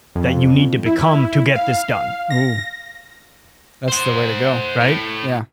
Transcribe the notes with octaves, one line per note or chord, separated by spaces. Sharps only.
F2
E4
F5
A#6
C5 F#5
A2